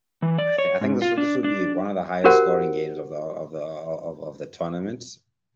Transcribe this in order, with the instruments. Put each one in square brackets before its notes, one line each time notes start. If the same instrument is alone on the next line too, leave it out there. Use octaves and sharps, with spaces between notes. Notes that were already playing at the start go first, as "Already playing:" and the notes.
[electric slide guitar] E3
D5
C#5
G#2
F4
D4
D4
[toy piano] D4 F#4 G4 A#4 C5 F#5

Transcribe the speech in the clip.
I think, I think this this will be one of the highest scoring games of the of the of, of the tournament,